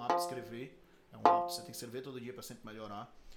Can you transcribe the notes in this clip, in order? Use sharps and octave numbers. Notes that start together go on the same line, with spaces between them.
F3
F3